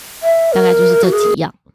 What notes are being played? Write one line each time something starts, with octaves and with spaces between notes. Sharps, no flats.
E5
A#4
F#4
G#4